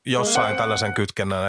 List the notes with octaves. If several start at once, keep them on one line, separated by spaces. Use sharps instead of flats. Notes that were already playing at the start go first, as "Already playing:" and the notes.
G#3
A#3
C4 F#5